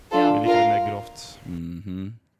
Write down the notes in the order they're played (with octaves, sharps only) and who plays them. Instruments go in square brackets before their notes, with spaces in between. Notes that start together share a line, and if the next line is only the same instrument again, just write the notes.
[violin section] D4 F4 A4
F4 A#4 F5